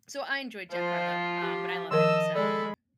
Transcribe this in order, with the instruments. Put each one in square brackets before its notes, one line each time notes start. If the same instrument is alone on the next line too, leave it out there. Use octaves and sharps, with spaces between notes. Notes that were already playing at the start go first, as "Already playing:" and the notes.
[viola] F3 F4 [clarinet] C5
[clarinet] G4
[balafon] D#3 F3 A#4 [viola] D#5 A5 [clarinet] E6
[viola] G#3 B5 [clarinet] A4 [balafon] D5